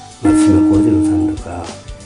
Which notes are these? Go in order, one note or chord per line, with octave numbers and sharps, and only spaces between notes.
D#4